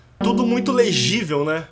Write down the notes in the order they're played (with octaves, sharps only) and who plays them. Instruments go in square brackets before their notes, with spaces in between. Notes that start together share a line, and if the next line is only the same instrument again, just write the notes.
[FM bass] G3 [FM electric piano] A#3 F#4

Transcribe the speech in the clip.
tudo muito legível, né?